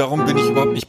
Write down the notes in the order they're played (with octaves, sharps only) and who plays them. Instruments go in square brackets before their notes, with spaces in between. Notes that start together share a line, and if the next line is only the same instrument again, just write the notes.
[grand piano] A#2 F3 G#3 B3 [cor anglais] G4
[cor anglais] G#4
G#4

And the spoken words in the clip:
darum bin ich überhaupt nicht